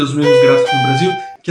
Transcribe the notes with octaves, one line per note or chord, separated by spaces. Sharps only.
B4
G5